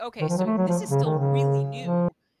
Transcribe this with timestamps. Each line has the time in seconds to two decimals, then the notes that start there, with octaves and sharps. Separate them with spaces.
0.21 D#3
0.29 F3
0.38 F#3
0.46 A3
0.57 F#3
0.68 F3
0.90 C#3
1.04 D#3
1.18 C#3
1.80 F3